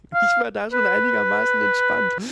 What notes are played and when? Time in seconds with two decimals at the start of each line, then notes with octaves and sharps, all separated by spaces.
0.14 F5
0.73 B4